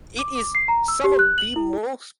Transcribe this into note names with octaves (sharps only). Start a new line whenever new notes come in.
D6
D6
C7
A#5
E6
G4
F#6
F#7
E4